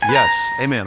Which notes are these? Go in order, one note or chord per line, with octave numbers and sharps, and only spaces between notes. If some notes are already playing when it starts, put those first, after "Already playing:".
G#5
B4
A#5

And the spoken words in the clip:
Yes. Amen.